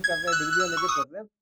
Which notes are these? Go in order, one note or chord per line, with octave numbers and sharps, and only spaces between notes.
G#6
E6
F#6
F#6
E6
C#6
D#6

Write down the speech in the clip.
کر رہے ہیں، ڈگریاں لے کے پھر رہے ہیں۔